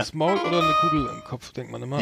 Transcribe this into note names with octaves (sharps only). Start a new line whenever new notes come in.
E4
F4
D4
D5
D#5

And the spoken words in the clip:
aufs Maul oder eine Kugel im Kopf, denkt man immer.